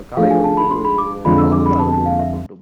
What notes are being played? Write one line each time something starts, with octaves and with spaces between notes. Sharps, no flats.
F3 A3 D4 G#4 F5
G#5
A5
B5
C6
B5
D6
F2 D3 G#3 D4 F4 B5
E6
D6
B5
A5
A5
F5
E5